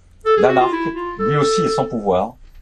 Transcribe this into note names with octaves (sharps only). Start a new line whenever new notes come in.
A4
G#4
F#4
F4
E4
F4
A4